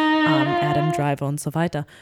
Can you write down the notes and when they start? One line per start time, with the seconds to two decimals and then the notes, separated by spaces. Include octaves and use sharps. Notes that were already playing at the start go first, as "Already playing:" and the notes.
Already playing: D#4
0.49 F4